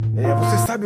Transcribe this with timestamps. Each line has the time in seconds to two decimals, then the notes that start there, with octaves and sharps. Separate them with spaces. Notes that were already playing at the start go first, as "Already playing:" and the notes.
Already playing: A2
0.13 A2
0.25 F4 F5
0.37 A2
0.43 F4 F5